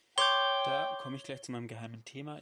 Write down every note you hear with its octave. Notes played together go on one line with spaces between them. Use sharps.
C#5 G5 C6 D6 G6 G7